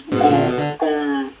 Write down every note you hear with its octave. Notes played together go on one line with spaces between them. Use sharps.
G#2 B2
A#2 D3
B2
D3